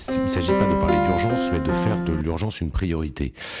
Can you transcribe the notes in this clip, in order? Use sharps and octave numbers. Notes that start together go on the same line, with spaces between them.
C4
G3
F4
C4
F3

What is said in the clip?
Il s'agit pas de parler d'urgence, mais de faire de l'urgence une priorité.